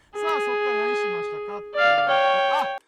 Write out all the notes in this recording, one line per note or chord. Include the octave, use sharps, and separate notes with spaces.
G#4
D5 F5
C#5 G5